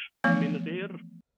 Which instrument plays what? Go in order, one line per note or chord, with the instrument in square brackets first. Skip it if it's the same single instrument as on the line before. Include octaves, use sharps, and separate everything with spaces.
[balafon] E3 F3 A3 B3 F5